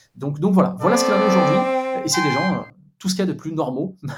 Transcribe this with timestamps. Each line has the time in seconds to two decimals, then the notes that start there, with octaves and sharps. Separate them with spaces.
0.81 B3 C4 A4 D5
2.14 G5 G#5 C6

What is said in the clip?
Donc, donc voilà, voilà ce qu'il en est aujourd'hui. Et c'est des gens, tout ce qu'il y a de plus normaux,